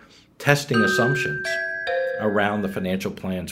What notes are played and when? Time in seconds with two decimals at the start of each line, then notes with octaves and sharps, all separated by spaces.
0.74 F#4 D#6 G6
1.45 E5 G#6 B6
1.87 B4 C5 F5